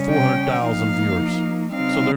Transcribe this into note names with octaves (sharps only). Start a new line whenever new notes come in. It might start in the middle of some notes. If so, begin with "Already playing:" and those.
Already playing: C#3 G3 C#4
G5
F3 A#3 D#4 F5
C#3 G3 C4 D#4 F5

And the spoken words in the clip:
400,000 viewers. So they're